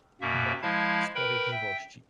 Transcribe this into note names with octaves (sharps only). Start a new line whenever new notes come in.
F#2 B2 A#3 E5
F3 G#3 E4 F5 A5 G#6
A#4 B4 G5 B5
E5 G5